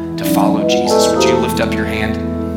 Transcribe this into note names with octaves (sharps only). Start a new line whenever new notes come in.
F#3 C#4 D#4 D5
B4 D#5
F4 F#5
A4 B4 D5 D#5 G#5 A5
F#4 G4 C5 F5 A#5 D#6
A5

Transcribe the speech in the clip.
to follow Jesus. Would you lift up your hand